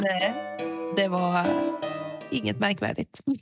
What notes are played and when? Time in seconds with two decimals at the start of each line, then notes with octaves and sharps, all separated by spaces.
0.19 G#2 D5 F#5
0.59 E3 G#3
1.17 G4
1.44 D#3 G3 C4 D4 E4
1.82 G2 D#3 D#5 E5 A5
2.21 G4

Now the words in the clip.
eh, det var inget märkvärdigt.